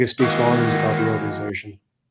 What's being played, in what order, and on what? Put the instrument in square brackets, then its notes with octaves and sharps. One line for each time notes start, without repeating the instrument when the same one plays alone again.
[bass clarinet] D#3 [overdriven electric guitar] E3 G#3 [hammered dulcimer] A#3 F#4 D#5